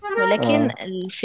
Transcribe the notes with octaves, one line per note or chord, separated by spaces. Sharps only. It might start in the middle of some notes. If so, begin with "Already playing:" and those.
G#4
G4
A#4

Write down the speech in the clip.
ولكن الف...